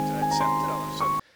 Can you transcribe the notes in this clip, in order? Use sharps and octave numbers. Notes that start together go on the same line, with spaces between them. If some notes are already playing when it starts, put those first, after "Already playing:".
Already playing: D#3 G#3 C4 G#5
G#5
A#5
C6
C#6